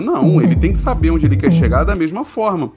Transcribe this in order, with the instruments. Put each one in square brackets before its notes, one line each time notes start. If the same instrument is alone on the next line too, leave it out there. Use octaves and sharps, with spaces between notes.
[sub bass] D#3
E3
C2
G1
B1
G2
E3
C2
A#1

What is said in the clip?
Não, ele tem que saber onde ele quer chegar da mesma forma.